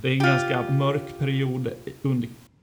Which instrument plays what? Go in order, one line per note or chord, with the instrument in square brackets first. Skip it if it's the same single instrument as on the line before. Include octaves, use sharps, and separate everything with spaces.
[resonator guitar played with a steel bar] F4 G4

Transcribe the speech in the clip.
Det är en ganska mörk period under